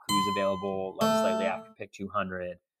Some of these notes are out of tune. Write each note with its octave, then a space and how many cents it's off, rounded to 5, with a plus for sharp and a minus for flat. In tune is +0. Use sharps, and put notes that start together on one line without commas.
C6 -40
A3 +5